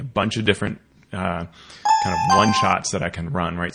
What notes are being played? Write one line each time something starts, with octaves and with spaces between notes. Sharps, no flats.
G#5 A5
G5 C6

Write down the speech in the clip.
a bunch of different uh, kind of one shots that I can run, right?